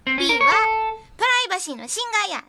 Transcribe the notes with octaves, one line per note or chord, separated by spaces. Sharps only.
C4
C#4
A#4
C#5
A4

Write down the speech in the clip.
B は プライバシーの侵害や。